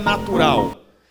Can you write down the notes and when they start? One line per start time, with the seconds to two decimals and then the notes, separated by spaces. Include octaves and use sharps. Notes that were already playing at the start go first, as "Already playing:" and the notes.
0.06 F1 A#5
0.32 D#2 C#3 F3 A#3
0.57 A#5